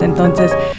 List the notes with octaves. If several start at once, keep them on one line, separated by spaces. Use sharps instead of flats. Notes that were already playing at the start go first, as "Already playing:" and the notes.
Already playing: E2 C#3 G3
C#5
D#5
C#5